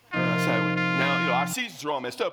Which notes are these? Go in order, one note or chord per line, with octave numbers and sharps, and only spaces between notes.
C3 F3 A#3 D#4 F4
F4